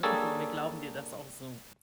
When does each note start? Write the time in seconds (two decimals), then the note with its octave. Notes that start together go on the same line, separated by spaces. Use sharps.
0.03 G3 A#3 D4 G#4 A4 C#5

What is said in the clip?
wir glauben dir das auch so.